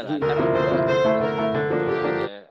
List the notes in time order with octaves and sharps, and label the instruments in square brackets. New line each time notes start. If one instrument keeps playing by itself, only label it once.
[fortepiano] D2 [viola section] A#4
[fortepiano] C3 F3 A#3 E4
[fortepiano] D2 [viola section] C5
[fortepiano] C3 F3 A#3 E4
[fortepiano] D3 [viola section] C5
[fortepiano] A3 E4 A4
[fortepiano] D3 [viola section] A#4
[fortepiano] A3 E4 A4
D3
F3 A#3 D4
[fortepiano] D3 [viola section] G4
[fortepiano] F3 A#3 D4